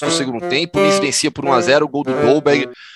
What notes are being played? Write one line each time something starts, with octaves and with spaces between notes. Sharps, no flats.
D3
E3
F3
G3
F3
C3
D3
B2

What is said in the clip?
do segundo tempo. Nice vencia por 1 a 0 o gol do Dolberg.